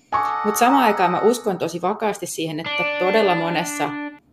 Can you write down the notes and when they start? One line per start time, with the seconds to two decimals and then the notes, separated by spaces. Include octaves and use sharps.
0.12 A4 D#5 F#5 G#5 A5 C#6 D6
0.70 A#5
2.66 D4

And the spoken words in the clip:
Mutta samaan aikaan mä uskon tosi vakaasti siihen, että todella monessa